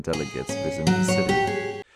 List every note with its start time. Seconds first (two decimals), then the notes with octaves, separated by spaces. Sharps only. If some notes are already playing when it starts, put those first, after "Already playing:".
0.13 G#4
0.49 C#4
0.87 F#3
1.08 C#5
1.29 G4
1.47 G#4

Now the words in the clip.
delegates visiting the city.